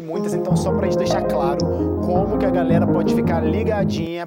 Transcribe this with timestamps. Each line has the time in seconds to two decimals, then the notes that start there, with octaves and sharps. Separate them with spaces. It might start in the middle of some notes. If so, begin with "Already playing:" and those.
0.14 G#3 G#4
0.32 F3
0.50 F1
0.69 G#3 A#4
0.83 C5
0.87 F3
0.97 C5
1.06 A#1 D#5
1.24 G#3 C5
1.38 C5
1.43 F3
1.52 C5
1.60 F2 A#4
1.79 D#4 G#4
1.97 G#3
2.15 A#1
2.34 C4
2.51 F3
2.70 G#1
2.88 D#4 A#4
3.06 A#3
3.15 A#4
3.24 F2
3.42 G#3 A#4
3.62 F3
3.80 G#1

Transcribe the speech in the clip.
muitas, então só para a gente deixar claro como que a galera pode ficar ligadinha